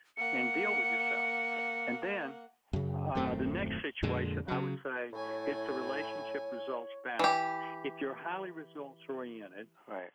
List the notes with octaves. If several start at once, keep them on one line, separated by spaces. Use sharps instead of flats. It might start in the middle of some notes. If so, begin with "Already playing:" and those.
A#3 F#5 C#7
F#2 C#3
D#1 F#2 A3 C4
F2 A#2 D3 G#3
C#3 F#3
A2 E4 C#5 G#5
E3 G4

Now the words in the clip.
and deal with yourself. And then uh, the next situation, I would say, it's the relationship results balance. If you're highly results oriented, right.